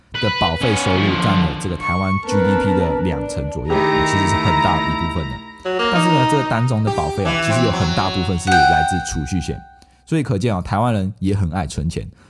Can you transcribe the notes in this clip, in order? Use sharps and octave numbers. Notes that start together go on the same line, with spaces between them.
B4
B3 C#4
D3 F3
C#6
B3 C4 D4 A#4 B4 A5
D4
D#3 A3 E4 G4 A#5
F#3
A#3
D#4
G4
E3
C4
F#3
F#5 G5